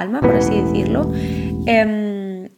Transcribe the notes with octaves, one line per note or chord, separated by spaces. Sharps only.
E1 A1 E3 B3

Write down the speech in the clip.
alma, por así decirlo. Em,